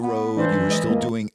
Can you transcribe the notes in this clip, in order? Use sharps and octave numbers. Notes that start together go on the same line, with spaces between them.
B3
E3 D4 C5
G#3 D#5
G#3 A#3